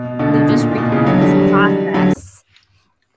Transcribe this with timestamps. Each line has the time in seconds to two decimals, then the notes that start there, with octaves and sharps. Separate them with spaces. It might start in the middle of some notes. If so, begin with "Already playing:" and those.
Already playing: B2
0.19 B2 D3
0.34 B2
0.48 A#2
0.71 A#2
0.78 B2
0.92 C#3 E3
1.06 D3 F#3
1.21 E3 G3
1.94 D3 F#3